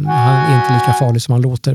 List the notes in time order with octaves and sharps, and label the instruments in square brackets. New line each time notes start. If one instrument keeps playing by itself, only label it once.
[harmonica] F#4 F#5 G#5